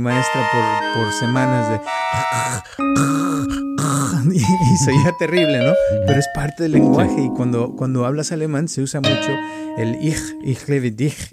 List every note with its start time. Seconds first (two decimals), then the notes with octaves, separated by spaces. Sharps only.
0.10 A#4 D#5 A5 A#5 C6
0.80 G#3 D#4 G6
1.34 D4
1.86 E5 F#5 A#5 D6 E6
2.79 C#4 D#6
4.44 A5
4.92 B5
5.37 D#5
5.61 C#5
6.08 F5
6.73 G#3 B3 C4 D#4 F4 F#4
9.04 D#4 D#5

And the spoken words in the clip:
maestra por, por semanas de y, se oía terrible, ¿no? Pero es parte del lenguaje y cuando, cuando hablas alemán se usa mucho el ich, ich lebe dich,